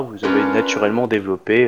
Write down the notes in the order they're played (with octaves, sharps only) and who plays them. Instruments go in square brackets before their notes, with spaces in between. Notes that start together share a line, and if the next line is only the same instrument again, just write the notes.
[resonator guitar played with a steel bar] C#4 D4 F4 A#4 B4